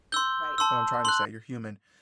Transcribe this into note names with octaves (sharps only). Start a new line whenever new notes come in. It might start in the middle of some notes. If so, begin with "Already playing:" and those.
C6 E6 G6 G7
A5 C6 E6
C6 F#6 F#7